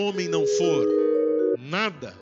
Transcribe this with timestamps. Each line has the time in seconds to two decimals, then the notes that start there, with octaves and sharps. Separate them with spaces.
0.15 G#4
0.40 B4
0.64 D#4
0.90 A#4
1.14 C#5
1.39 F#4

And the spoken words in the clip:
homem não for nada,